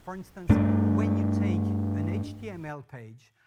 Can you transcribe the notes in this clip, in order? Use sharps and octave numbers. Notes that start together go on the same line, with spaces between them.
G2 A3 D4